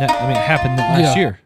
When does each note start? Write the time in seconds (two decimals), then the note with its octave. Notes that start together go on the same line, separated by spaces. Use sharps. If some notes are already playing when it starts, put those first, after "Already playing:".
Already playing: F5
0.08 D#4
0.13 D4
0.35 D#4
0.56 F4
0.78 F4 A5
1.00 G5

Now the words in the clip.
That I mean, it happened last Yeah. year.